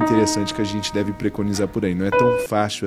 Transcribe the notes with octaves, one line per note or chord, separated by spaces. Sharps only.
D#4
B4